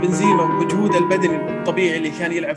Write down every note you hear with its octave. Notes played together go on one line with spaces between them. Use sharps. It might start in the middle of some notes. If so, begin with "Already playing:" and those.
Already playing: D#3 G3
D#3
F4
B3 E4
G3
D#3
F#3 F4
C#3
D#4
A#3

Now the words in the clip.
بنزيما مجهوده البدني الطبيعي اللي كان يلعب